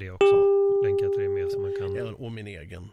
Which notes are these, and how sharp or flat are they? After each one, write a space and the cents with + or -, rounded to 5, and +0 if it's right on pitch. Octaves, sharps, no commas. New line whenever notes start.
G4 +25